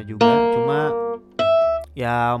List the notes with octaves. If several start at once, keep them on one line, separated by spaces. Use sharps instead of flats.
A#3
E5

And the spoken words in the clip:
juga Cuma Ya